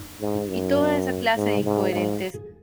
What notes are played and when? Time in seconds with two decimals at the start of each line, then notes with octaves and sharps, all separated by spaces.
0.21 G#2
0.49 F#2
1.36 G#2
1.64 G#2
1.93 G#2